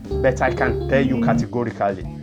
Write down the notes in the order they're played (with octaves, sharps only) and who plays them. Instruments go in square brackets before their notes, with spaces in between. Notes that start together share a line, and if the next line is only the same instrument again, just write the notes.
[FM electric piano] C#2 C#3 G4
F4
G#4
C#2 C#3 G4
F4
A#3
C4
A#3
C3 D#3